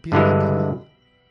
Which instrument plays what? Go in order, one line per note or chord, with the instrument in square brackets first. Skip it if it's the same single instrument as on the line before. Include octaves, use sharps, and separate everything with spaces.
[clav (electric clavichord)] G2 D3 E3 G#3